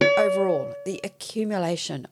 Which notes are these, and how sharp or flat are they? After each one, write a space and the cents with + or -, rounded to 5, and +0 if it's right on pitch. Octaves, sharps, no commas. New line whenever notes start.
C#5 +45